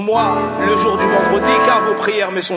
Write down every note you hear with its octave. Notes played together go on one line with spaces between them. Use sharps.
E2 B2 A3 D4
F2 D3 A3
D2 D3 F3 B3 E4
D3 A3 C4 E4